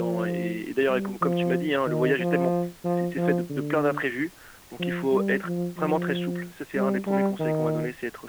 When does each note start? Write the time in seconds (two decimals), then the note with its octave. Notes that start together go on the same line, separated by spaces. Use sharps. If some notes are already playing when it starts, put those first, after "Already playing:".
Already playing: F3
0.89 G3
1.21 F3
1.87 D#3
2.19 F3
2.84 F3
3.17 F3
3.49 D3
4.79 F3
5.12 G3
5.44 F3
5.77 F3
6.75 G3
7.07 G3
7.39 D#3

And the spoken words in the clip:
en- et, et d'ailleurs, comme, comme tu m'as dit, hein, le voyage est tellement, c'est c'est fait de, de plein d'imprévus. Donc, il faut être vraiment très souple. Ça, c'est un des premiers conseils qu'on m'a donné, c'est être